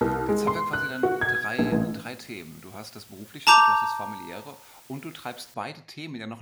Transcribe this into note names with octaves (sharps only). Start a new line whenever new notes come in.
C2
G#3
C6
F#6
F#4
G#6
A#1
A1
A5 A#5 D6 G6 F7